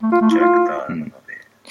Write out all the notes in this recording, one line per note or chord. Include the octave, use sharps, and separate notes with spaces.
A3
F4
A3
E4
F4